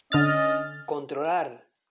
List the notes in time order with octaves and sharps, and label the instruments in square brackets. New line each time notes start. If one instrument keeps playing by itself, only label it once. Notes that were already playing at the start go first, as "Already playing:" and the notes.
[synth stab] D3 F6 A6 [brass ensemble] C#4 D#5